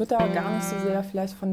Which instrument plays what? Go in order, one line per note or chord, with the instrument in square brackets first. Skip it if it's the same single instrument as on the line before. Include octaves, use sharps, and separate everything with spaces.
[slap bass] F3 [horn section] G3